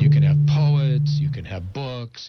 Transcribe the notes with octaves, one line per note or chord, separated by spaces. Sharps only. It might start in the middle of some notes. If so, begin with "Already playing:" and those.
B2 D3